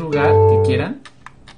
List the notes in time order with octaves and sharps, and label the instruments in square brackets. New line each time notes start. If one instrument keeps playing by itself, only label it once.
[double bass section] G2 [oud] A4